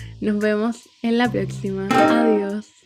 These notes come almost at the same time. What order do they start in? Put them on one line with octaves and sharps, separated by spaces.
C4 G3 D#4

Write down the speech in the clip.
Nos vemos en la próxima. Adiós.